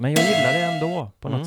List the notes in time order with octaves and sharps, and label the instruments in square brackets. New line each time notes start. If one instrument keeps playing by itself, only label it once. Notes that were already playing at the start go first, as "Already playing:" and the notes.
[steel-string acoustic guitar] E5 F5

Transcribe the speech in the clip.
Men jag gillar det ändå på något Mm.